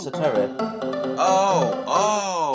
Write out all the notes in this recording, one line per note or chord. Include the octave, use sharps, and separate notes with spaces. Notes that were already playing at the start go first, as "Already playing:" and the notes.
Already playing: C3
F3
G5
C3
A3 E5
C3
D5
C3
C4 E5
E3
D5
C4
G3 E5